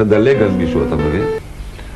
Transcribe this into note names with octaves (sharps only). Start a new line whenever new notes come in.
C#5
B3 C5
A#4
A4
A4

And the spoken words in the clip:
אדלג על מישהו, אתה מבין?